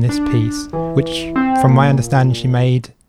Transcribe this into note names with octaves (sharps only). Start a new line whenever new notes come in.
D4
E3
C4
A#2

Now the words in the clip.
this piece, which, from my understanding, she made,